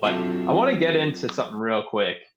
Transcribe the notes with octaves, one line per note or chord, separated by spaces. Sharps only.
F#3 C4 D4 F4 A4 E5